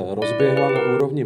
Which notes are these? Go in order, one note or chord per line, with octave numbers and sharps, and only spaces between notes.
E4 D5
B4
G4
B4
G4
A#4